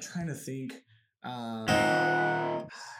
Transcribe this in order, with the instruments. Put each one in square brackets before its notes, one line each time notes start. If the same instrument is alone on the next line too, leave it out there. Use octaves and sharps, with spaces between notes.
[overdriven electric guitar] D#2 A#2 [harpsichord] C4 D#4 [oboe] F#5